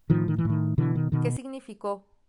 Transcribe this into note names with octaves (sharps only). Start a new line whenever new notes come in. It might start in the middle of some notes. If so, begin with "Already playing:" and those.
A2 D#3 F3
D#3
E3
A2 D#3
B2 D3 E3
D#3
B2 D#3